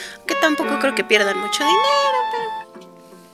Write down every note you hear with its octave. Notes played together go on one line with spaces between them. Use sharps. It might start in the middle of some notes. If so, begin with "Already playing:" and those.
C#5
A3 F#4
G#4
A5 C#6
A5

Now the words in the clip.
Que tampoco creo que pierdan mucho dinero, pero...